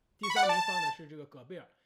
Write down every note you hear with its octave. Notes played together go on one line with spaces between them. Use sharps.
C#6
B5
F#5
D5
A5